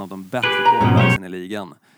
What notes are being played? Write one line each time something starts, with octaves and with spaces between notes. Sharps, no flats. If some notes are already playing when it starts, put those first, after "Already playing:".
G4 G#4 B4
A#5
G#2 B2 F3 C#4
B1 G4 C5 C#5